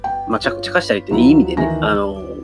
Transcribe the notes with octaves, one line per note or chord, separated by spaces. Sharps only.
G5
F4 C#5
F3 F#3 D#4 E4
D#3 E3 G#5 A#6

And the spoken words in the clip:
まあ、茶化したりっていい意味でね、あの、